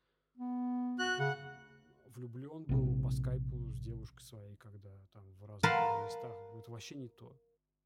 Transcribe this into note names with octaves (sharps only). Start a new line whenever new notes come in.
B3
F#4 F#6
C#3 F#5
A#1 C3
A#4 B4 F5 F#5 A5 C6